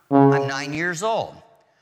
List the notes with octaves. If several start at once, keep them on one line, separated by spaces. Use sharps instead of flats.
C#3